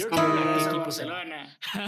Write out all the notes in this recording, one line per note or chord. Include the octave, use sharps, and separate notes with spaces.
E3
D#3 E4